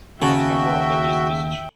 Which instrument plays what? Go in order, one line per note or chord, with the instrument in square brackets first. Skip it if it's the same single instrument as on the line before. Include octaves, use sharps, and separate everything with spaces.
[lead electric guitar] D#2 A5 [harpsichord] C#3 [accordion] F#4 [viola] E5 G5